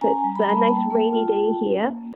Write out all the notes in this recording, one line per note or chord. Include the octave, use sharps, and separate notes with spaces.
C#4 G#5 A#5
G3
B5
A#5
G3 A5 B5
A#3 G5 A5
A#3
F4
F4
C#4
A#3